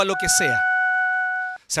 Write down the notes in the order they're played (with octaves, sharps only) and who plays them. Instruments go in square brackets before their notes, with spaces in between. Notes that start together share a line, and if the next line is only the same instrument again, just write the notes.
[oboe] F#5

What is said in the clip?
a lo que sea. ¿Se